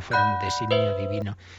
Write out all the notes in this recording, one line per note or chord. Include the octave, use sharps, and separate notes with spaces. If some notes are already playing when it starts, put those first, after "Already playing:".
D5 F#5 B5 F#6 G6
B4 C5 E5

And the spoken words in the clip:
fuera un designio divino